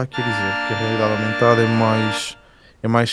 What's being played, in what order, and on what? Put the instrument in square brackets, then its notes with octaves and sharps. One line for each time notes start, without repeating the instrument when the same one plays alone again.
[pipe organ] A#3 D4 A5 F6 A6